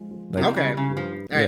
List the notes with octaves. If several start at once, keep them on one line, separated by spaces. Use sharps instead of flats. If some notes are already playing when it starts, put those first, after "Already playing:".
Already playing: F3 G#3
F3
C3 E4
C#3
G3
C#3
G2
F3